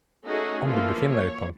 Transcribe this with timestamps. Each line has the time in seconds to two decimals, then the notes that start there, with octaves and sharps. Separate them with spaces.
0.25 A3 C#4 D#4 F#4 G#4
0.66 E3 F3 A#3 F4
1.09 C#5